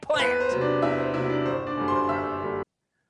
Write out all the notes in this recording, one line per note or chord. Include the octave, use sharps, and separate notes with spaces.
C5
E2 B4
C5
C3 F#3
D4 D5
E2 E4 E5
C5
C3 F#3 E4 E5
D4 D5
G1 C5
D4 D5
F#2 D3 G3
C5 C6
G1 E5 E6
D3 G3